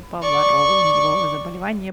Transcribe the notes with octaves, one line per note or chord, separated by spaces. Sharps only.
D5 C#6